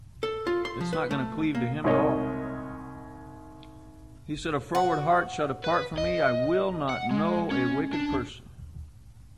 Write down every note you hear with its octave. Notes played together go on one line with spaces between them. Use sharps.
A4
F4
C6
F3
B4
A3
A#3
C2 G#2 A#4 C#5 D#5
F#4
B4
D#5
F#5
G#3
C#4
D4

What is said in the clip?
it's not going to cleave to him at all. He said, A froward heart shall depart from me. I will not know a wicked person.